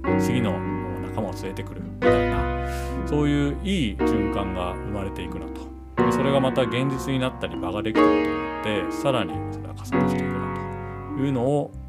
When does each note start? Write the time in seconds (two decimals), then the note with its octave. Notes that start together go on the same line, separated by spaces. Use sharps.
0.04 D#3 F#3 C#4
2.02 B3 F4 B4 D#5
3.99 A#3 D#4 F#4
5.97 A#2 F3 B3 F#4
7.95 A#3 D#4 G#4 C#5
9.92 C#3 F#3 B3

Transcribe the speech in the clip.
次の仲間を連れてくるみたいなそういういい循環が生まれていくなとでそれがまた現実になったり場ができていくことによってさらにそれは加速していくなと。いうのを